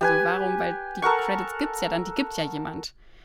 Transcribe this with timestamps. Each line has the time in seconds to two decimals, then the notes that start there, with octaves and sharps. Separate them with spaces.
0.01 G4 B4 G#5
1.02 A4 A#4 F#5 C#6